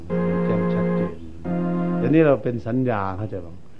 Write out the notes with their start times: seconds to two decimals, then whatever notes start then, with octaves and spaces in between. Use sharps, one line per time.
0.10 F3 A#3 G#4 C5
1.45 F3 C4 D#4 F4